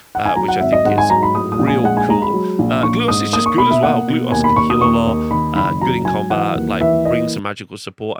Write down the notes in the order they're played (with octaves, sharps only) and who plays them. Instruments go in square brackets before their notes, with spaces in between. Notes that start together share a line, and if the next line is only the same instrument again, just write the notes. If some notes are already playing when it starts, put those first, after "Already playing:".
[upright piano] F#5
G#5
F#3 A#5
F#5
G#1 E5
D#5
G#2 F#5
G#5
F#3 A#5
B5
G#3 D#6
D#6
A#1
G#5
G#3 F#5
G#5
G#3 A#5
B5
F#3
A#1
A#1 C#6
G#2 D#6
A#3 D#6
C#6
B2 B5
E5
A#3 F#5
B2
D#2 G#5
B5
D#2 C#6
D#6
D#2 C#6
D#2
D#3 B5
F#1 B5
F#3 A#5
F#3 G#5
E3 F#5
D#2
E3 E5
A#3 D#5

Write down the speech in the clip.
uh, which I think is real cool. Uh, Glutos is just good as well. Glutos can heal a lot, uh, good in combat, like bring some magical support.